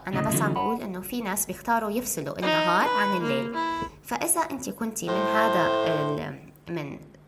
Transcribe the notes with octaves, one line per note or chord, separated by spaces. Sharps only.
D2 A2 C#3 D#5
D3 E3 F#3 A3 C#4 D#4
F#5 B5
D#4
B4
A#3
E4
A2 A3 C5